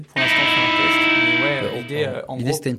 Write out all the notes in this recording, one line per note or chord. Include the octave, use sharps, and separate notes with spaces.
D#4 E4